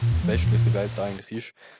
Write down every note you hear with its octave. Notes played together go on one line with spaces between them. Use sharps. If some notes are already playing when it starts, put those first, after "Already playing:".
A#2
E2
F3
E2
A#2